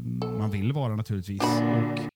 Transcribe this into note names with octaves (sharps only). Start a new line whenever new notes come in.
A4
A#2 D3 D4 F#4 B5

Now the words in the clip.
man vill vara naturligtvis. Och